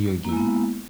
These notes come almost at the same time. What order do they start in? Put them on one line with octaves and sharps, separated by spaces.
A#3 E4 G#3 B3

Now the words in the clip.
йоги.